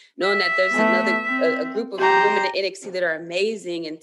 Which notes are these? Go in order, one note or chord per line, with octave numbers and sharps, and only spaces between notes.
E5
A3 B3
C4
G4 C5 A#5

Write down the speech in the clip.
knowing that there's another a, a group of women in NXT that are amazing, and